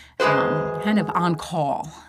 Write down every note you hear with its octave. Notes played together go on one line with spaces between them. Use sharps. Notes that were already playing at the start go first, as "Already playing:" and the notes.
F#2 G#3 G#4 B4 C5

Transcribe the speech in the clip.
um, kind of on call